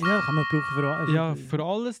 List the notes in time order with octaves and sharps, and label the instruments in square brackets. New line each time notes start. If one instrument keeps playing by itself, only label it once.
[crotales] C#6 D6 F6 A#6